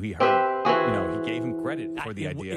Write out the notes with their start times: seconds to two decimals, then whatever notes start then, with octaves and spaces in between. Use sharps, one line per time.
0.20 C4 G4 B4 E5
0.65 E3 C4 F#4 G#4